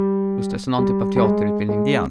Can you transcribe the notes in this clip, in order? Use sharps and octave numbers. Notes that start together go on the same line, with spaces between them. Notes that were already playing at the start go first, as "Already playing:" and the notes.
Already playing: G3
G3
G3
G#3
G#3